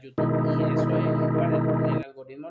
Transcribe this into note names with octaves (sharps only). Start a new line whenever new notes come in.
B2 D#3 G#3 D#4 E4